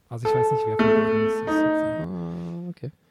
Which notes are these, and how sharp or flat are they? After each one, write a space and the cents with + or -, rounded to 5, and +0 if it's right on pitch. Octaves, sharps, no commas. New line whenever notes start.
A4 -15
A3 +5
D#4 +5